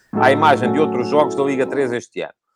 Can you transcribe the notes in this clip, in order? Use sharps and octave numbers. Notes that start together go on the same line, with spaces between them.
A2 F#3 A3 D#4 A4
F#3 A3 C#4 F#4 A4
F#3 C#4 E4 A4
C4 D#4 G#4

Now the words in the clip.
à imagem de outros jogos da Liga 3 este ano.